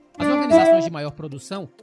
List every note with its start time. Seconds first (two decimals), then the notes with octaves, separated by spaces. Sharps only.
0.20 D4
0.50 E4 E5
0.58 F#5
0.65 E5